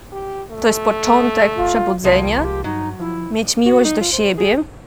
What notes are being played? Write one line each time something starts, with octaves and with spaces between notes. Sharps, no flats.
G4
A3
F4
C2 F3 G#3 A#3
G4
G2 F#3 D#4
F3 E4
F#4
D#4
F4
C5
G#4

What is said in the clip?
to jest początek przebudzenia, mieć miłość do siebie,